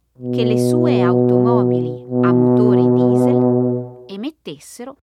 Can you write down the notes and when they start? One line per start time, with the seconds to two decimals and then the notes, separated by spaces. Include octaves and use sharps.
0.18 B2
2.08 B2